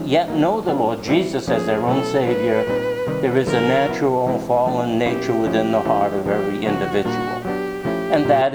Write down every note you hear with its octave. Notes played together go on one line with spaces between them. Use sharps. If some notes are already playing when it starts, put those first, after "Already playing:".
Already playing: F3 G#3 C#4
F#3 A#3 D#4
F#3 B3 D4
E3 G3 C4 E4
F3 A#3 C#4 G#4
B2 F#3 A3 C#4 E4 A4
F#3 A#3 D4 B4
A#2 G3 C4 D#4
C3 D#3 G3
D3 F3 A3 A#4
F#3 B3 E4
E3 G#3 C4 E4
F3 A3 D4
B2 F#3 A#3 C#4 E4 G4
F3 G#3 C#4 E4 G4
E3 A3 C#4 E4
F3 A#3 D4 G4
C#3 F3 A#3 D4 F#4
A#2 G3 A#3 D4 F#4
F#3 B3 D4 G4
F3 A3 C#4 E4 G4
A#2 G3